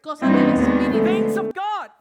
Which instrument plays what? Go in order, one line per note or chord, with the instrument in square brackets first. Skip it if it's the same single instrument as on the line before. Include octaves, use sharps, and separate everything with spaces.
[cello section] G2 E3 G3 A#3 D#4 [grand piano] C4
[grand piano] B3
[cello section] D#2 D#3 G#3 B3 D4
[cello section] D2 D3 F3 G#3 B3 [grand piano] A3